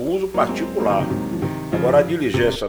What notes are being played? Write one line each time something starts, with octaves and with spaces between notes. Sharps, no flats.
F#3 A#3
G#3 C4
F#3 A#3
D#3 F#3
C3 D#3
G#2 C3
F3
C3 D#3
C#3 F3
C3